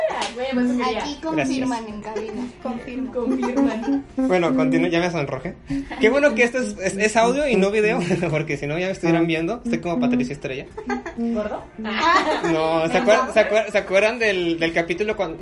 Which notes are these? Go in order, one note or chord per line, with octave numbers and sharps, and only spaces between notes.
B3
C4
B3
A#3
C4
C4
C#4
C#4
C4
C4
C#4
C4
A3
G#3
G3
F#3
F#3
F3
E3
A#3
B3
B3
A#3
A3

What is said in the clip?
bueno, eso quería. Aquí confirman en cabina. Confirmo. Confirman. Bueno, continúo, ya me sonroje. Qué bueno que esto es, es, es audio y no video, porque si no ya me estuvieran viendo. Estoy como Patricia Estrella. ¿Gordo? No, ¿se acuerdan, ¿se acuerdan, ¿se acuerdan del, del capítulo cuando...